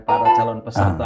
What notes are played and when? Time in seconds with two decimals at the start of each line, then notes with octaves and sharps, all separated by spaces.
0.08 B4 G#5 A#5
0.25 F4 A5 B5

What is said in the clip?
para calon peserta